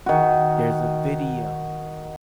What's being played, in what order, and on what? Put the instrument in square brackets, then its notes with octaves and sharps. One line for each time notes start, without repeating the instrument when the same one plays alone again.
[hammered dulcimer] D#3 F#4